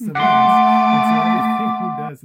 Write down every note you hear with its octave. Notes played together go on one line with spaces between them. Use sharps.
A3 F#5 C6 D6